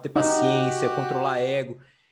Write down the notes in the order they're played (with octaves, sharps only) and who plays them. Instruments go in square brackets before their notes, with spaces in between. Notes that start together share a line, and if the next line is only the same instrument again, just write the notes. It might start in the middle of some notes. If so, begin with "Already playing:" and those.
[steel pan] D#4 [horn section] F#4 G4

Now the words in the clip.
ter paciência, controlar ego,